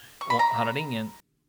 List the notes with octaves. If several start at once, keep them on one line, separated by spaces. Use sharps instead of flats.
C#6
B5
A#5